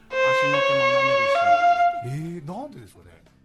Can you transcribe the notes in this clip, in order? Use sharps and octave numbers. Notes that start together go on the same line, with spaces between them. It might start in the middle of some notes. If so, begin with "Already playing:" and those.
C5
C#5
F5